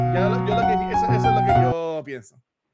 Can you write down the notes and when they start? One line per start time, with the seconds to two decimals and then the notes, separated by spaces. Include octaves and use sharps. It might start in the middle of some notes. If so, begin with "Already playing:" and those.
Already playing: B2 F5
0.16 F#3
0.51 F5
0.62 F#3 F#5
0.94 G#5
1.09 B2
1.24 G5
1.49 F5
1.55 B2 F#5